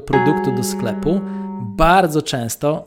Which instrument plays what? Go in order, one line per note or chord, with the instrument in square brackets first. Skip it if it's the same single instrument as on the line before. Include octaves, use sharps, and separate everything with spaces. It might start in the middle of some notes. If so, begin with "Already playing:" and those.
[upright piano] F#3 [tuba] G3 [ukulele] G#4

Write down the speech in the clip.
produktu do sklepu bardzo często